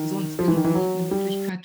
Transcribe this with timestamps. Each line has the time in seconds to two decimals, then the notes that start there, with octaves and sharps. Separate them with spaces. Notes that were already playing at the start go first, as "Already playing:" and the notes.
Already playing: D#3
0.39 F3
0.48 E3
0.56 D#3
0.64 E3
0.75 F#3
1.11 G3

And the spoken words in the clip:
sonst irgendwie eine Möglichkeit,